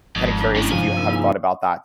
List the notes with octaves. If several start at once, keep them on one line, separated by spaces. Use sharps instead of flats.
G#1 F2 G#3
D4 E4 D6
F#2 A2
G2 C3 F3 G#5
A#3 D#4 A#4
D#4 E4 G#4